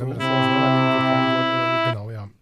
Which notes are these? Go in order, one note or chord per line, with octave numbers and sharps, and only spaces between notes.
C3 E4